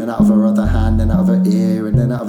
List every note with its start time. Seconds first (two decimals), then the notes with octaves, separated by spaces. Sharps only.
0.20 G#3
0.65 F1
1.13 F#3
1.94 C3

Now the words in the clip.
then out of her other hand, then out of her ear, and then out of